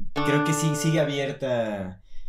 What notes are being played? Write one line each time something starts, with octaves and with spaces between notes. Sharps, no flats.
D3 D4